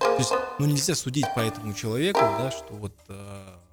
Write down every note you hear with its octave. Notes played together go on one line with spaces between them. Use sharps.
A#3 G#4 C5
B3 C5
G5
D4
E4 G4 A#4